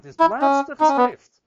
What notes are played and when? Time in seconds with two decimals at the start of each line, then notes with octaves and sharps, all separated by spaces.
0.20 E4
0.42 C#4
0.80 D#4
0.89 C#4
0.97 B3